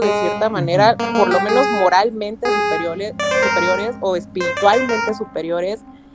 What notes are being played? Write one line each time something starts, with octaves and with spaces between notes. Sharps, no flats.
G#3
A#3
A#3
G4
G#4
G#4
D5
C5
A#4
C5
D5
C5
A#4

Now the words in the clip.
De cierta manera, por lo menos moralmente superiores, superiores o espiritualmente superiores.